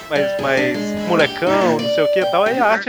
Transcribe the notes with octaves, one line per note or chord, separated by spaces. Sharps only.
G3
G#4
D4
G#3
G4
D#4
A#2
D5
G5
G4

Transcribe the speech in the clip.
mais, mais molecão, não sei o que e tal. Aí a arte